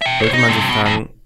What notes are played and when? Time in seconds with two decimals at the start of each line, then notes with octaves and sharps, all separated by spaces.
0.01 E5 G5
0.20 C5 C#5
0.33 D#4
0.49 G2 C3
0.69 B2
0.86 F2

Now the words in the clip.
sollte man sich fragen,